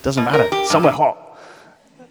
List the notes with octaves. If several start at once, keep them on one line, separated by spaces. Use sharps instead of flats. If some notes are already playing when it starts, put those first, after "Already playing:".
B2
A#4
G4
G2
A#2